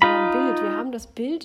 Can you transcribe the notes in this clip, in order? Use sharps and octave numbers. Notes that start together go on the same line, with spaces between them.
D#4 F4 B5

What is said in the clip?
so beim Bild. Wir haben das Bild